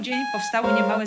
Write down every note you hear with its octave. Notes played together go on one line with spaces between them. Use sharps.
G#5
G#3 A#4 C5 C#5 F5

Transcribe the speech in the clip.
dzień, powstało niemałe